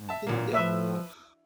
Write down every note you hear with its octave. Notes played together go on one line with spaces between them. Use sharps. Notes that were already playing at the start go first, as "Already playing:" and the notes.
E5 A5
A1 A#2 F#3 A#3
F3 B4 E5 E6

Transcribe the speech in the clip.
うんうんで、なんで、あの、